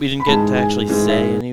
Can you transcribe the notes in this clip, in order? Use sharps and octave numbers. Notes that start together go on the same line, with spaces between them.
B5
G#2 E3 G#3 A5
G#5
G#2 E3 G#3
E5